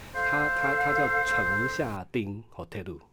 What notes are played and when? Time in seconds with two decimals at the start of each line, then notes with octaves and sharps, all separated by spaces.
0.15 A4 C5 F5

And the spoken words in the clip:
它它它叫城下町 hotel。